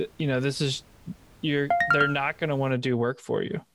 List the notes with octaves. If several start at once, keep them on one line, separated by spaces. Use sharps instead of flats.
F5
A#6
F6
F6